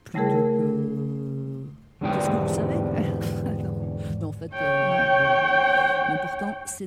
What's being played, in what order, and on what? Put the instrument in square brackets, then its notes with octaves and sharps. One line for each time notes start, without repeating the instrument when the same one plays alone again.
[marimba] C#3 G3 A3 E4 G#4 A#4
[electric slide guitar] E2 G#2 D3 D4 G4 G5
[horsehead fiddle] C#5 G5